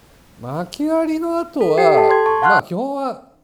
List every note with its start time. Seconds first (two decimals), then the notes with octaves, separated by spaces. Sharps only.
1.61 A4
1.78 G4 G5 C7
1.95 A4 A5
2.10 C6 G#6
2.26 A5 C#6
2.42 F5 F#5 A5 C6 F6 F#6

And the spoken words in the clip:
巻き割りの後はまあ基本は